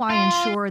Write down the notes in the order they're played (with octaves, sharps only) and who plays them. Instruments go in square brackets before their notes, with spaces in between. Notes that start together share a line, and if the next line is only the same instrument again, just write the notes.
[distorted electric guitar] F4